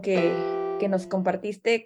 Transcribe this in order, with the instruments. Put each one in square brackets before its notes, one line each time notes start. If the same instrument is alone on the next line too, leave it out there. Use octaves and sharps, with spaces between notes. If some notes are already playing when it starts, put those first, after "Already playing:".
[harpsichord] F3 [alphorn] G4 [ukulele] B4 E5